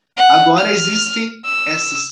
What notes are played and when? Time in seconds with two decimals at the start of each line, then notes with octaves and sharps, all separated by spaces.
0.17 F#5
0.58 F6
1.45 E6